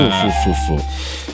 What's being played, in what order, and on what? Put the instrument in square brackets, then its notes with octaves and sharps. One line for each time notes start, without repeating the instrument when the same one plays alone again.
[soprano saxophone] A#5
F5
G#5
G5